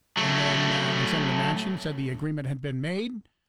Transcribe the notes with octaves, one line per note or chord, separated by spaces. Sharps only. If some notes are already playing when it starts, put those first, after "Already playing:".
F#3 A3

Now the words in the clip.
And then uh, when Senator Manchin said the agreement had been made,